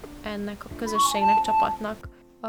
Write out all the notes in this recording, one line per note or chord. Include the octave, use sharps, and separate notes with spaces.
B5
C#6
G#5
A5